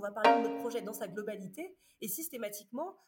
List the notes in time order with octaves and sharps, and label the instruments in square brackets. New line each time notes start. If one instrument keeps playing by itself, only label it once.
[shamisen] C#4 A#5 [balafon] A#4 D5 F5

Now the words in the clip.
va parler de notre projet dans sa globalité et systématiquement,